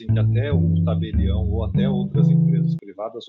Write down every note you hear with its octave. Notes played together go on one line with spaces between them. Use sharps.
G#1 A2
F#2 E3
D2 G2 F#3
D3 G3
C#3 E3